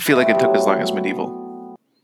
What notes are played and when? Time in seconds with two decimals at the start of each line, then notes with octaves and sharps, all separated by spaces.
0.06 E3
0.16 A3 C4
0.26 G3 B3
0.36 F#3 A3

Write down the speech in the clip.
feel like it took as long as medieval.